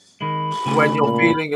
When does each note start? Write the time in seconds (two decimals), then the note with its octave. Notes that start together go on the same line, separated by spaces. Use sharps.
0.21 D#3 G#3 B5
0.66 C#3 A3 G#5
1.01 A#2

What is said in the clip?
when you're feeling